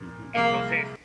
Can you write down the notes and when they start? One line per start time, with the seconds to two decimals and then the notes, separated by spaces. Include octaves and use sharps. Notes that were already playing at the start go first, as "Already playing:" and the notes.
Already playing: A#2 F3 A#3
0.35 C2 C3 F3 G#3 A#3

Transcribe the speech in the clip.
Entonces